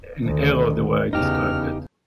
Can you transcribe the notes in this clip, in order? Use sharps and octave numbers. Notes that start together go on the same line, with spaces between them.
D2 D#3
E2 C#3 D#4 G4 F6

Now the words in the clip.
an error the way I described it.